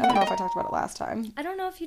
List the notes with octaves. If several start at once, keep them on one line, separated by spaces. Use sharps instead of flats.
F#5
B5
G5
D#5
A#5